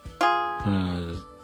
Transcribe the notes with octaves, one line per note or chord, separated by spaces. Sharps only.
F4 G#4